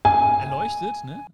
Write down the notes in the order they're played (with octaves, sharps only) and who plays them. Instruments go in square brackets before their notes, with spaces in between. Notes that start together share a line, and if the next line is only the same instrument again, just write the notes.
[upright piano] G#5